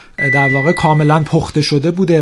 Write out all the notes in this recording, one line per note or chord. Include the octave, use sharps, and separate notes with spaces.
B6